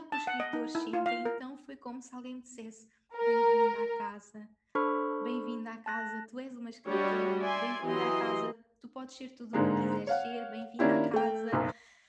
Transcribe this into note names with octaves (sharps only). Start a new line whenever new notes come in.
A5
F#5
D#5
D#4
E4
F4
F5
A#4
A#4
D4 A4 C5 B5 C#6 F6
A5 F#6 A#6
G3 D4 F#4 G4 C#5 D#5
D5 E5 G#5 C6
E3 F#3 G4 D#5 C6
G#2 D3 G#3 A#3
C#5 F5 F#5
D#3 A#3 C#4 D4 E4 G4
A3 G5
F#1 B1 F#2